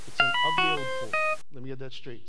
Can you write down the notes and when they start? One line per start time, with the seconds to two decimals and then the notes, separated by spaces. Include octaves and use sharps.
0.20 F5
0.34 B5
0.58 F#4
0.77 C5
1.13 D#5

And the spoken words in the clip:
It's an ugly old pole. Let me get that straight.